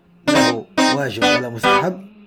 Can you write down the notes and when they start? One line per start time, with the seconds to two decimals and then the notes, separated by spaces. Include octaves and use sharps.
0.28 D4
0.35 C4 D#4
0.78 C4 D#4
1.21 B3 D4
1.63 G3 B3